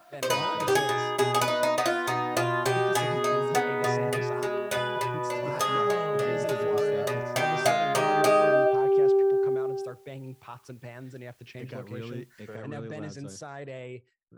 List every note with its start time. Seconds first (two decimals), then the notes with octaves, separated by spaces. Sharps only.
0.23 C5
0.30 D#4 B4
0.60 D#4
0.68 G4
0.75 G#4
0.89 B2
1.18 B2 G#4
1.34 G#4
1.41 B4
1.48 D#4
1.63 D#4
1.78 B3 D#4
1.86 F4
2.07 B2 D#4
2.37 B2 F4
2.66 B2 G4
2.95 B2 G#4
3.24 D#4
3.55 B3
3.84 B2
4.13 B2
4.43 G#3
4.71 B2 B4
5.01 B2
5.30 D4
5.59 G#3 G#4
5.90 G#3
6.19 D4
6.49 G#3
6.78 D4
7.07 B2
7.36 D#3 G4
7.66 G#3 F4
7.95 D#3 G4
8.24 G#3 G4